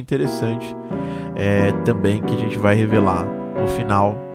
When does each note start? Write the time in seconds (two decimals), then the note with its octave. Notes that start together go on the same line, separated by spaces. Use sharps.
0.24 B2 A#3 E4 G4
0.91 E2 C#3 G3
1.56 F#2 E3 G3 A#3
2.23 D3 G3 B3 F#4
2.89 C#3 G3 B3 E4
3.55 C#3 F#3 C#4 F#4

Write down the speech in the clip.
interessante é, também que a gente vai revelar no final,